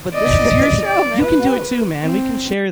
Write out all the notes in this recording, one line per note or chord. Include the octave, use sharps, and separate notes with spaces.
D5 D#5
D5
B4
C4